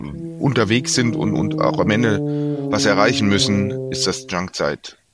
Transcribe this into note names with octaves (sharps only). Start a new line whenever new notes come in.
E3
D#3
D3
C#3
C3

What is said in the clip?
unterwegs sind und, und auch am Ende was erreichen müssen, ist das Junkzeit,